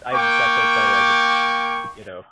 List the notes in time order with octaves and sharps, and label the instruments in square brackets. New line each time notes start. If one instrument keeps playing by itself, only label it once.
[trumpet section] A#3 G5 C#6 D6